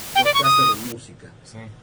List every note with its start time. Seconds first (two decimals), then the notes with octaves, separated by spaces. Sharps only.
0.15 G5
0.25 D5
0.34 C#6
0.44 D#6